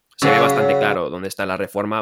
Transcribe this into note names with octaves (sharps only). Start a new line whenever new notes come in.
C#3 F#3